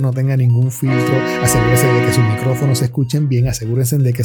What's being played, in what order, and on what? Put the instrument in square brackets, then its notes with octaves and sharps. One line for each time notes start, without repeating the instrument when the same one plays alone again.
[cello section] F3 B3 D#4 F#4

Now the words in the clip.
no tenga ningún filtro, asegúrese de que sus micrófonos se escuchen bien, asegúrese de que